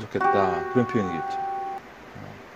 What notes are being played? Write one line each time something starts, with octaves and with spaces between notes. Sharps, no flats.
F#4 G4